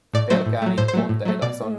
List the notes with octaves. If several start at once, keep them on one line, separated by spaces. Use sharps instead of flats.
A2 D5
F#3 A3 C5
A2
F#3 A3
A2 C5
C5
F#3 A3
A2
F#3 A3
B2 D5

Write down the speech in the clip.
pelkää niitä tunteita, se on mm.